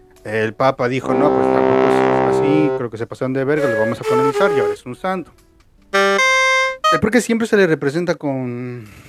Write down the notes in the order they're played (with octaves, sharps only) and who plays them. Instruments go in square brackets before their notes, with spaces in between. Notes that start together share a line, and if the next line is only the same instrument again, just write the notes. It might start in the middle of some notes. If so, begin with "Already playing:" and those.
[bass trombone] C2 [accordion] C3
[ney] C#5
A4
G#4
[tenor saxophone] G3
C5
D#5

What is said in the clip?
el Papa dijo, no, pues tampoco es así, creo que se pasaron de verga, lo vamos a canonizar y ahora es un santo. El porque siempre se le representa con,